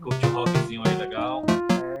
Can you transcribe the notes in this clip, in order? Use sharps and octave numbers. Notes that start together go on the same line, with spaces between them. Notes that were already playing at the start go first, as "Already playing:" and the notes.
C3
A#2 C#3 F4
F3
C3 D#3
D#3 F#3 F#4
D#4
D#4
F3 A3 F4
F#3 A#3